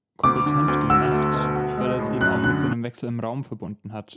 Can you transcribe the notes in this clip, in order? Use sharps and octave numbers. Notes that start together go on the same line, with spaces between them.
D2 D6
D3
D2
F#4 E6
A3
B2
F#4
G#3
A2
F#2 F#6
D3 F#6